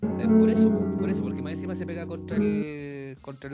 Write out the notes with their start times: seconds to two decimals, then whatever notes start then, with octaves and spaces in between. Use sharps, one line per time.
0.02 F#2 D#3 F#3 G#3
0.23 A#3
0.29 A3
0.55 A3
0.69 G#3
0.80 G3
0.98 G3
1.07 G#3
2.31 G3
2.36 G#3